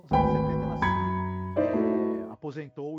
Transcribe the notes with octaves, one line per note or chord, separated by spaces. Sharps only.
G#1 D2 B4 G5 G#5 B5
F#2 A#5 B5 G#6 C#7
D#4 C5 D5 E5
A3 D#4 E4 F#4